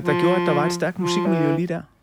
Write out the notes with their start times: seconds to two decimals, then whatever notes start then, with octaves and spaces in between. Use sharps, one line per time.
0.01 F3
0.95 F3
1.26 E3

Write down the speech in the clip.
der gjorde, at der var et stærkt musikmiljø lige der?